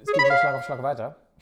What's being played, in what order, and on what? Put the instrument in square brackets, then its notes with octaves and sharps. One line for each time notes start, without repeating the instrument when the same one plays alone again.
[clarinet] G#4
C#5
B5
C#5
F5